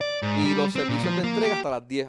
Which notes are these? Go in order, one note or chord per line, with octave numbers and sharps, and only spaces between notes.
D5
G#2
G3
C4
A#2
F3
A#3
G4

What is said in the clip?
Y los servicios de entrega hasta las 10.